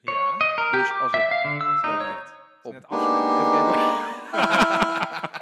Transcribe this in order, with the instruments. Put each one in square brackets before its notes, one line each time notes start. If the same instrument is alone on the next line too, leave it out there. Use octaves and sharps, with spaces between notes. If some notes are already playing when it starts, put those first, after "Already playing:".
[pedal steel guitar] C#5
D#5
A#4
G4
D6
E5
F5
D3
E6
D#4
C#5
[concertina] G#3 A#3 B3 D4 D#4 G4
E4 E5 G5 F6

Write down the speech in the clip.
Ja, Dus als ik... is leuk Eh, dit. Het is op- net afzwemmen. Even kijken hoor.